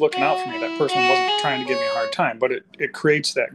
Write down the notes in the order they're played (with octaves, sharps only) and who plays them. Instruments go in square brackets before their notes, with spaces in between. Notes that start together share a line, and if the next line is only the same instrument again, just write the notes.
[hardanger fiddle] F#4
E4
F#4
G#4
C#5